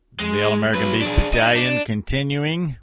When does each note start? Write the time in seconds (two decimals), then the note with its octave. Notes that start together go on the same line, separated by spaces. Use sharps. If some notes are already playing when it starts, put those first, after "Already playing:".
0.20 G#3
0.74 F#3 B4
1.01 D4 G#4
1.33 D#4
1.56 D4